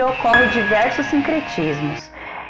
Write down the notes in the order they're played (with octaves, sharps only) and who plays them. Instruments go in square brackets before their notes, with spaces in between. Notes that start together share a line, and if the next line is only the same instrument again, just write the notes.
[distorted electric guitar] C3
C#3
[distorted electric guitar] C#3 [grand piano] G#6
[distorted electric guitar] D#3
C3
C#3
C3
A#2
G#2
A#2
F3
D#3
C#3
C3
A#2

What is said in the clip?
ocorre diversos sincretismos.